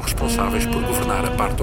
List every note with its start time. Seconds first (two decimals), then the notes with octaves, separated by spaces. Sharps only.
0.18 A#3
0.82 B3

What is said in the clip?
responsáveis por governar a parte